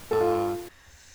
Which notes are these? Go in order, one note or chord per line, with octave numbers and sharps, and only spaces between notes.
A4
F4